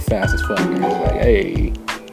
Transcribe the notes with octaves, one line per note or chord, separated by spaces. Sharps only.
F#6
D#6
F3 F#3 C#4 F#4
G#4 B4 F#5 G5
D#5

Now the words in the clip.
fast as fuck. And it's like, hey,